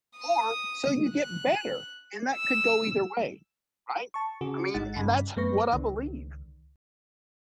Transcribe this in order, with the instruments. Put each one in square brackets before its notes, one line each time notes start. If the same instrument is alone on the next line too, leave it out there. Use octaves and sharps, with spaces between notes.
[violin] D#6
F#6
E6
[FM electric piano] A5 C#6
C#3 F#4 G#4
G#1 G#3 D#4 F#5 A6
G2 C#3 B5
F#2 A3 B3 B4 C#6 A#6
C#2 D#3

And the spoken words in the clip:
or so you get better. And that could go either way, right? I mean, and that's what I believe.